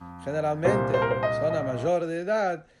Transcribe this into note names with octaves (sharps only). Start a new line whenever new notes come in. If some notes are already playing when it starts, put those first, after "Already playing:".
Already playing: F2
C2 A#2 G3 C5
C5
A#4
C5
D#5
D#5